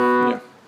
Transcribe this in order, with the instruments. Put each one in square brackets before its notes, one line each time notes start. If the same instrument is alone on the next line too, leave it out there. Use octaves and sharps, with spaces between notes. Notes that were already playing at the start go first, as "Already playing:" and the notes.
Already playing: [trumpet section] B3 F#4